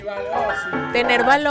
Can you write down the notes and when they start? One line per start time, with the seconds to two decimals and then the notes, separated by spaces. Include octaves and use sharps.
0.17 B4
0.33 G#4 C#5 E5 G5 G#5
0.49 F6 G6 A6
0.72 D3 C4 C#4 A4
1.04 F4 C5 G5 G#5 A#5
1.19 F#5 G6 G#6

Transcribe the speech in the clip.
Y val oh, sí, y Tener valentía.